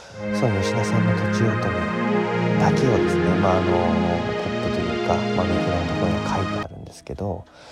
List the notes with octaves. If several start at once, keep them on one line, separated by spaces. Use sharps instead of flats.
G#2 G#3 C5
A#4
G#2 F3 G#3 C5
A#2 G#3 D#5
C5
A#2 F3 G#3 G#4
A#4
F2 D#3 G#3 G#4
F4
F2 F3 G#3
G#4
A#2 G#3
A#2 G#3 D#5
A#2 G#3 F5
F2 D#3 G#3 D#5
G#2 G#3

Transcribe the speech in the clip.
その吉田さんのとちおとめだけをですねまああのポップというか、まあ、値札のところには書いてあるんですけど、